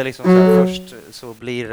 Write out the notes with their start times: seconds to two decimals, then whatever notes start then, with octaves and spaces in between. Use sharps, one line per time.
0.25 F#3 F#4
0.46 A4